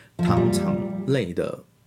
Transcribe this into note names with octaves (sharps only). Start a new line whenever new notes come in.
F3
A#2
G3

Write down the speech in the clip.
糖厂类的